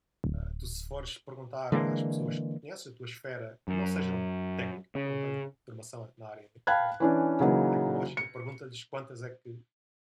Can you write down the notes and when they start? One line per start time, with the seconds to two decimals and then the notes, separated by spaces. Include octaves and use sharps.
0.24 D1
1.72 D3 E3 G#3 A#3
3.68 F#2
4.95 C#3
6.67 F5 G5 A5 B5 F#6 G#6
7.00 E3 C#4 D4
7.40 C#3 E3 F#3 A#3 D#4
8.17 C#7